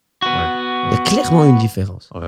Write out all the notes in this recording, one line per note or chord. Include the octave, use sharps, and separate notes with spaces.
B3 F#4